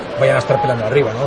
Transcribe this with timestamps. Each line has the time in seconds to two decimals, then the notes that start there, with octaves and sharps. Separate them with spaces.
0.11 D5
0.23 D6
0.35 A5
0.47 G#5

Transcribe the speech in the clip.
vayan a estar peleando arriba, ¿no?